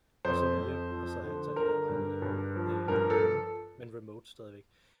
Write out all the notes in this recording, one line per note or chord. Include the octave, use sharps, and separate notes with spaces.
F2 C5
F2
F3
D3
D3 A#4
G2
G2
F3
G2 A#4
A4